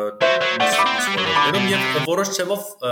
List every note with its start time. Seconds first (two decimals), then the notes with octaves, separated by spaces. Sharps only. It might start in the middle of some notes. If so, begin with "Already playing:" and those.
0.21 F#3 C5 E5
0.41 F#3
0.60 A3 D5 F#5
0.72 A3
0.78 B5 D6
0.86 C4
0.98 B3
1.07 G3
1.17 F#3
1.26 E3
1.35 D3 B5 D6
1.54 B2
1.73 C3